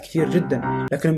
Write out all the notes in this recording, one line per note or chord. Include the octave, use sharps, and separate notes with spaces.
C2 C3 G3
C2 C3 G3 A#5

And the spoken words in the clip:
كثير جدا لكنهم